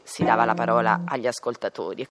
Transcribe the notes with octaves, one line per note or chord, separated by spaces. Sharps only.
F3 D#4 F4 B4 F#5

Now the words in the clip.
si dava la parola agli ascoltatori.